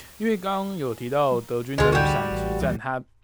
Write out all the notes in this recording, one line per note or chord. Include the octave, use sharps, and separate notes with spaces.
A1 D2 D3 G#3 F4
G3 F#4
A1
D2 E3 G3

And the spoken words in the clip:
因为刚刚有提到德军的闪击战，他